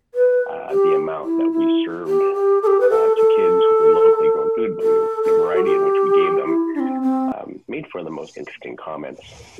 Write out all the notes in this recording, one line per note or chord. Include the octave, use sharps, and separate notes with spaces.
B4
G4
E4
E4
G4
G4
A4
G4
B4
A4
A4
A4
A4
F#4
G4
E4
D4
C4
C4